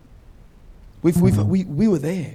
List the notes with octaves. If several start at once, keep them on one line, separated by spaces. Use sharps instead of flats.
F3
B2
G#2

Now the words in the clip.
We've, we've, we, we were there.